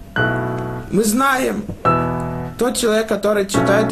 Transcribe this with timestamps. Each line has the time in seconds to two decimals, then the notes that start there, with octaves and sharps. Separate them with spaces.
0.16 B1 B2 A3 E4 F#6
1.85 E2 B2 B3 E4 E6
3.54 B1 B2 A3 C#4